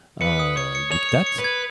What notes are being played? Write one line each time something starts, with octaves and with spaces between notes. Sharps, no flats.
B4 C#7
D#6
C#5 C#7
C#7
C#5 F7
C#7
C#5
C#7
B4
G#6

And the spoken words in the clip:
un diktat,